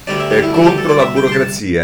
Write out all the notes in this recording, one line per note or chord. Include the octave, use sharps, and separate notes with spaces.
D2 D3 G3 D4 D5
E5
G4
E4
E4
G4
A4
D5
E5
G5
C6
A5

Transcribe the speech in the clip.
eh, contro la burocrazia.